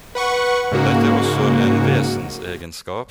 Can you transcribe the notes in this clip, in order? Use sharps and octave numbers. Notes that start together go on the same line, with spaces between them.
B4 F#5 C#6
G#2 C#3 A#3 F#4